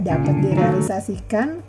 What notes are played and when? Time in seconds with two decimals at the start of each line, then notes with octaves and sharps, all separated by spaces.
0.10 A#2 C#3
0.24 D3
0.37 C#3
0.52 D#3
0.57 D3 F#3 A3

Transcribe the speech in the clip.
dapat direalisasikan